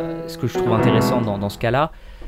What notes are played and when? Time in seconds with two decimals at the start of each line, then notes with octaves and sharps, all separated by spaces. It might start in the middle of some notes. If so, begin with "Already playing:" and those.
Already playing: E3
0.55 F#3
0.66 F3
0.77 C2 B2 E3 G#3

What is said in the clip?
ce que je trouve intéressant dans, dans ce cas-là,